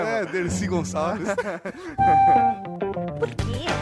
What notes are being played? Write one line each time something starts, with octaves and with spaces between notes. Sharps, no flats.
E2 G2 F#3
D#2 A2 G5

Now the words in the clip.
É, mano? Dercy Gonçalves. Por quê?